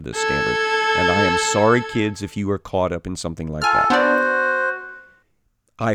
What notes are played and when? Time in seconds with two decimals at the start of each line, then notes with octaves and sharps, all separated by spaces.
0.15 A4 G#6
3.62 F4 A4 G#5 F6
3.90 B3 D4 F#4 C5 D5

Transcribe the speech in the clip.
this standard. And I am sorry, kids, if you are caught up in something like that. I